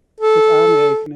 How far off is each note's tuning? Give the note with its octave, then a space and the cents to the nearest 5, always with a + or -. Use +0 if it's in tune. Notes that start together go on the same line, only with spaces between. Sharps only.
A4 -15